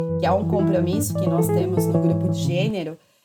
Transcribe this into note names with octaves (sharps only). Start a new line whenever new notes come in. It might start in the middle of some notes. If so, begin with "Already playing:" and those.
Already playing: E3 B4
F#2
F#2
E3
F#4
E3 E4
F#2
G#2 D4
E3
D5
E3 C#5
A4
G#2 G#4
G#2 F#4
E3 A4
E3 C#5
G#2
E3
C#3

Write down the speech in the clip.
que é um compromisso que nós temos no grupo de gênero,